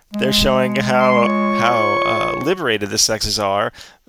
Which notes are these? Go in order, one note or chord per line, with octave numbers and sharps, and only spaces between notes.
G#3
C6
F4 C#5 C#6